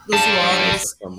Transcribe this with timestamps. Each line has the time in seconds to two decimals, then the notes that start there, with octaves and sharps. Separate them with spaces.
0.13 G3 A5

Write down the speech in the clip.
Dos Warrens.